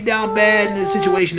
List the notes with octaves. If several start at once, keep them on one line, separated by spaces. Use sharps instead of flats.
A4
G4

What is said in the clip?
down bad in a situation